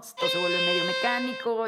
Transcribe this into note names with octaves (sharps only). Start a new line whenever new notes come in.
C5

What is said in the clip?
esto se vuelve medio mecánico,